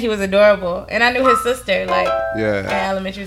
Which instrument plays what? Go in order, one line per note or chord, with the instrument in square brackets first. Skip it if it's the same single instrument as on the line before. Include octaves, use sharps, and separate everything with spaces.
[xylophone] C6 D#6 E6
[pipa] F4 [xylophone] C#5 C6
[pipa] E5 G5
B2 A3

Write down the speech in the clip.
he was adorable, and I knew his sister like yeah in elementary